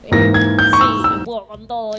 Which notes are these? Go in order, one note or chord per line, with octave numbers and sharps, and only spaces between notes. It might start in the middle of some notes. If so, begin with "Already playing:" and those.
G#2 E3 A#3 A#6
G#6
G6
C#6
E6
E6